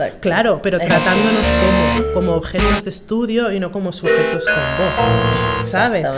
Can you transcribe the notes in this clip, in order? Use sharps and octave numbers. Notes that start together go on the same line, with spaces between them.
A#3 C5
D2 D5
A4
G#1 G3 G#3 G#4
A3 C4 G4 A#4 B4 G#5 F#6 A#6
D2 C#5 D#5 C6 F#6 G#6 A6 D#7
A#1 A2 A#4 B4 F5 F#5 A#5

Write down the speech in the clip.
Claro, pero tratándonos como, como objetos de estudio y no como sujetos con voz. ¿Sabes?